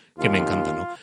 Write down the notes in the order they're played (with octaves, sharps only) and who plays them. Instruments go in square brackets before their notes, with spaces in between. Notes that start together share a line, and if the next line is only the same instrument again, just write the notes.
[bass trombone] D#2 [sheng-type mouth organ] F4